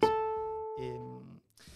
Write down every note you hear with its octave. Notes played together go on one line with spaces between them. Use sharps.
A4